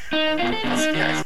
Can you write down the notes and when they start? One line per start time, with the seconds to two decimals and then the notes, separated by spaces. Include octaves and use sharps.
0.13 D#4
0.39 B2 F4
0.53 A4
0.64 B2 D4
0.78 D#4
0.95 D#3 G4